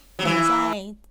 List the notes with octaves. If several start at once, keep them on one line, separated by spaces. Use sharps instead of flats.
F#3
E3